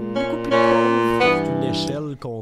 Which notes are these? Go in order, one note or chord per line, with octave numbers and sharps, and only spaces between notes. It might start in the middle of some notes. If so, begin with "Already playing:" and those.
Already playing: A#2
C#4
A#2 C#4
G2 E3 B3